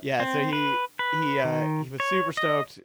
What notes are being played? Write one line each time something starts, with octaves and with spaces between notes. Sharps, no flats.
C4
B4
B4
D#3
C#5
D#5